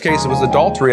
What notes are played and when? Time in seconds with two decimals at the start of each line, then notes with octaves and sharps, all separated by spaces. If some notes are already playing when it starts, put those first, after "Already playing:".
0.08 D#2 C#3 F3 G#3 A#5
0.30 G#5
0.51 G5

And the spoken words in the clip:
case, it was adultery